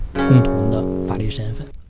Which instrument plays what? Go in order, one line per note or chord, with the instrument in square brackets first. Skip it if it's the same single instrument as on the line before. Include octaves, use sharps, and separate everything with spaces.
[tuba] F#2 [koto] C#3 C#4